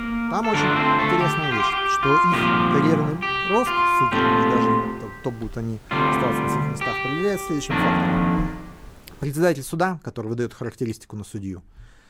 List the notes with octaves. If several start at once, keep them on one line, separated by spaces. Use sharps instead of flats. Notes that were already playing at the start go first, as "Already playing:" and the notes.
Already playing: A#3 A#4
A4
D3 A3 A#3 D4 F4 A#4
C4 C5
A3 A4
G4
G4
F4
G4
G4
F4
C2 A#2 F3 A#3 G4
G4
F4
A#2 A3 C4 F4 G4
D2 C3 G3 F4
G4
F2 D#3 A#3 D4